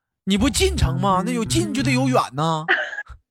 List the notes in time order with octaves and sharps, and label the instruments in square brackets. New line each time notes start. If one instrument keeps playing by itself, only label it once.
[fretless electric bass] E2
C#2
C3
F3
B2
G#3
C3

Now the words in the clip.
你不进城吗？那有近就得有远呢。